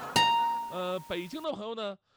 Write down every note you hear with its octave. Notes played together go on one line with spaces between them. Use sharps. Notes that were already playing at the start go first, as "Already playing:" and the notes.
A#5